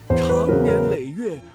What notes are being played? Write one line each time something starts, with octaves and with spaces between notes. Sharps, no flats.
E2 C5
B4
C#3 F#3 A#4
A#4